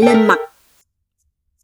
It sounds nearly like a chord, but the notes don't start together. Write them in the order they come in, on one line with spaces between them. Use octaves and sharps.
G5 A4 E5 A#4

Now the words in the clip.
lên mặt.